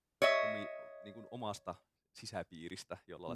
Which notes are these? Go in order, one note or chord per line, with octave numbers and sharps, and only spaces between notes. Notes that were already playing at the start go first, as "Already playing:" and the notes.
C#5 D#5 E5